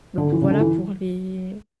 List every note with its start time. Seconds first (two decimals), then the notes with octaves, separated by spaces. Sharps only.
0.18 D3
0.32 E3
0.41 C#3
0.51 D3
0.61 E3